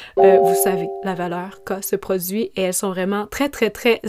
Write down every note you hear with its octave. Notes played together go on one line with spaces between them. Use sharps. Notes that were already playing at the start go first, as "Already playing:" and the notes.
G4 C#5 F5 G5